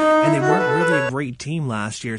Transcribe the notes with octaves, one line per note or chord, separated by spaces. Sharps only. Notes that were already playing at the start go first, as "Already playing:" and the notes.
Already playing: D#4
E4
F#4
A4
B4
A4
B4
C#5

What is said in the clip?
and they weren't really a great team last year.